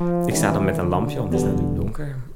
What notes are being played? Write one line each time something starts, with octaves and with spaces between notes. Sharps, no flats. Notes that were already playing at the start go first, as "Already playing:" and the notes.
Already playing: F3
C3 D#3 E3 G#3 C#4 F#4
D3
E2 B2 D3 G3 B3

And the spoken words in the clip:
Ik sta dan met een lampje, want het is natuurlijk donker.